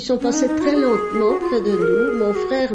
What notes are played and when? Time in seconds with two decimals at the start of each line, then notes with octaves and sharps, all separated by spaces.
0.21 C#4
0.33 D#4
0.47 D#4
0.61 F#4
0.74 G#4
1.28 F#4
1.41 F4
1.68 G#4
1.82 A#4
2.08 G#4
2.35 F#4